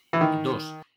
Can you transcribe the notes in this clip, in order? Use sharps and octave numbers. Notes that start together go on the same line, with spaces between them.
E3
D#3